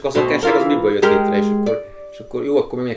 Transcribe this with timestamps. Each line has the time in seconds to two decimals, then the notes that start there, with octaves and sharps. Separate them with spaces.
0.15 B2 A3 C4
0.43 E3 F4 A#4
1.02 G#3 G4 A#4
1.66 D5